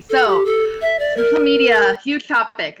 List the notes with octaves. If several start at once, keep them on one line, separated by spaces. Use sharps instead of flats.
A4
G4
A4
E5
D5
A#4